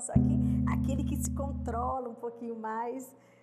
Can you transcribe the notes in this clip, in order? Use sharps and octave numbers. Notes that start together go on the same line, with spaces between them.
D#2 C3 G#3 B3